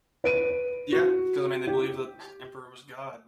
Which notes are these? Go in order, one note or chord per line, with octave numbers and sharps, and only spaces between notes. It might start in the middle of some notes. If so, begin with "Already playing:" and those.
B4 D7 D#7
F#4
G4